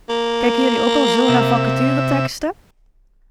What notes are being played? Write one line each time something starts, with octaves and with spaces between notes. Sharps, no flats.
A#3
C3 E5